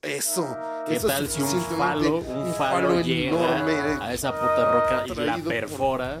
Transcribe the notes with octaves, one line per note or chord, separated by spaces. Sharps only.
A#3 D#4 A#4 E5
A#3 C#4 E4 A#4
E4 G#4 D#5
B3 E4 G#4 C#5 F#5
D#4 A#4 D#5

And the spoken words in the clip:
Eso. ¿Qué eso es tal si un falo, un falo, llega enorme, a esa puta roca y la perfora?